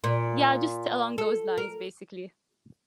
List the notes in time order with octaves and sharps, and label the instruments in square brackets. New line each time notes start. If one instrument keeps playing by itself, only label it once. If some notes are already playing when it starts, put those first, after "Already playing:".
[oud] A#2
A4
A#4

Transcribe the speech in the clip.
yeah just along those lines basically.